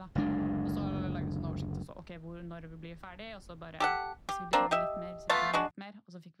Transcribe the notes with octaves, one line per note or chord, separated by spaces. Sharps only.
F#1 D2 G#3 D4
G4 A4 F#5
G4
A#3 C4 D4
G4 D#5 E5
A3 B3 F4 A5
G#3 D4 F#4